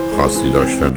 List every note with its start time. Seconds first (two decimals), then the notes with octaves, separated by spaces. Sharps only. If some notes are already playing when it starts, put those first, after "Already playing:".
Already playing: E3 C5
0.11 G#3
0.35 E3
0.59 C4